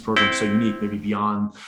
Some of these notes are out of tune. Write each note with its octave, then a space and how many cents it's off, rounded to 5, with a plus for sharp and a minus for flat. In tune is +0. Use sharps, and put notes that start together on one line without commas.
C4 +0 E4 -15 G5 -35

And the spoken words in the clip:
programs so unique? Maybe beyond